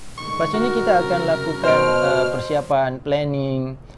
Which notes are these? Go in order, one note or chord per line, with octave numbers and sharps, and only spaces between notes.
G#2 D3 D#3 C#6
F#4 A#4
C2 F#2 C#3
B2 C5 F6 D7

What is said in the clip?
Pastinya kita akan lakukan uh, persiapan planning